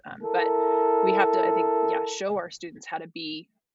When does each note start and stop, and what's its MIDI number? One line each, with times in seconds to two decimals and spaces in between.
0.23 2.20 64
0.23 2.20 69
0.23 2.20 70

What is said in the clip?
Um, but we have to, I think, yeah, show our students how to be